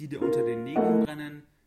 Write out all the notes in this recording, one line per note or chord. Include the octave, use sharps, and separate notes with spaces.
F4 A#4
A3 A#3 E4 D#5 F#5